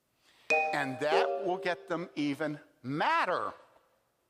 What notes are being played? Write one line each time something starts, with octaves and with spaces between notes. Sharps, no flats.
A#4 D#5 G5 D#7
G4 A#4 C#5 F5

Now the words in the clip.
And that will get them even madder.